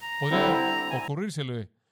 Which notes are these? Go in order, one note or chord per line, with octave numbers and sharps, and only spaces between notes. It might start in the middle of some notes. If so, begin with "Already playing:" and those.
Already playing: A#5
D3 G3 C4 E4
G#5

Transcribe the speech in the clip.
podría ocurrírsele